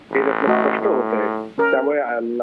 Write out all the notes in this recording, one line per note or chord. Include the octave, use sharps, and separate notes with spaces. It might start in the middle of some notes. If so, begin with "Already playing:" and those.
A1
A3 F#4 D#5
A2
C#4 A#4